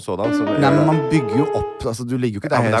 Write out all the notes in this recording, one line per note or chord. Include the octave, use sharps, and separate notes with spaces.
D4
D#4
E4
A4
G#4
A4
G#4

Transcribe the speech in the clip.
sådan som Nei, men man bygger jo opp altså Du ligger jo ikke der ja,